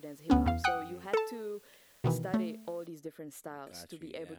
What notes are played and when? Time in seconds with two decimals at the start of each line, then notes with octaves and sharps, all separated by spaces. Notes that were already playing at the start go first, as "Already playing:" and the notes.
0.30 D2 B3 C#4
0.46 E2 F5
0.64 F#5 G5 D#6 F#6
1.13 A4 A5
2.04 B2 D#3 E3
2.34 A3